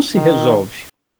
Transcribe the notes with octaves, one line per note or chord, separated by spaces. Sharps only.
D#3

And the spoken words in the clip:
se resolve,